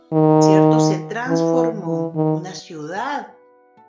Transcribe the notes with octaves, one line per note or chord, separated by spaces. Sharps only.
D#3
E3
E3
D#3